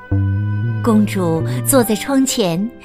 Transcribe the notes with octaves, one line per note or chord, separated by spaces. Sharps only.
G2
G#2
A#2
A2
G#2
A2
A#2
B2
A#2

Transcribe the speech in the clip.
公主坐在窗前，